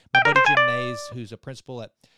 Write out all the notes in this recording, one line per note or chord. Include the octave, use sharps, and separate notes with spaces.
G5
A#4
C5
G#5
D5